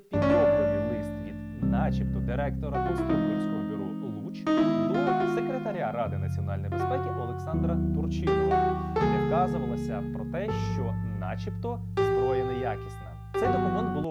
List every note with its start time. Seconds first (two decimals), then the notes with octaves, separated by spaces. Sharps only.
0.13 A1 G2 E3 A3 D4
0.22 C#4
0.30 D4
1.62 C2 C3 E3 G3 C4
2.74 F#4
2.86 F4
2.98 E4
3.09 E3 G#3 C4 D#4
4.47 D#4
4.57 D#3 G#3 B3 E4
4.94 F4
5.07 F#4
5.20 F4
6.05 F#2 C#3 F3
6.72 F4
6.80 F#4
7.53 D#2 D#3 F#3 B3 E4
8.27 G4
8.51 F#4
8.96 A4
9.00 C#2 C#3 E3 G3 A#3 G#4
10.48 A1 G#2 F3 A4
11.97 B1 A2 E3 G4
13.34 G4
13.44 G1 G2 D#3 F#3 B3 F#4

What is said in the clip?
підроблений лист від, начебто, директора конструкторського бюро Луч до секретаря Ради національної безпеки Олександра Турчинова, де вказувалося про те, що, начебто, зброя неякісна. Цей документ було